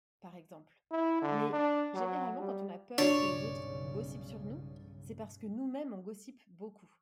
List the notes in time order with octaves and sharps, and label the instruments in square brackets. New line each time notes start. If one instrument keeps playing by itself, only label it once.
[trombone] E4
D3
D4
F#3
G3
[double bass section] B1 G2 C#3 [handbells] D4 F#4 [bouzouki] C#5 [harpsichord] D5